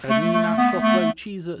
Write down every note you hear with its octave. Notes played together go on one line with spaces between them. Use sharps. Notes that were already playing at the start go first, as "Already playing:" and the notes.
A3
A3
B3
A3